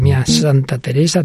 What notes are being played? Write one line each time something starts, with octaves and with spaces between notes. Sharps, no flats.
F#2
D#3 A#3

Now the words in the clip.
mía, Santa Teresa,